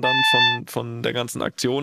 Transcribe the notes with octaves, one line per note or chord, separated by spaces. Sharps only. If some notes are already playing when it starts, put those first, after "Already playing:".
A5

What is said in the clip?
dann von, von der ganzen Aktion.